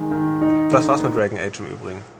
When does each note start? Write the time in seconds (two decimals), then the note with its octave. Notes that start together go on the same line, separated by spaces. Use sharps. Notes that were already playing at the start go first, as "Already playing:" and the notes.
Already playing: D#3 G#3
0.11 D#3
0.41 D#4
0.71 D3
1.00 B3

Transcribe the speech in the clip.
Das war's mit Dragon Age im Übrigen.